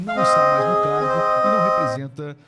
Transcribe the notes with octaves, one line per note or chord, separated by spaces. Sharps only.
F5
C4 D#5
G#4
C4 D#5
C5
D#5
C4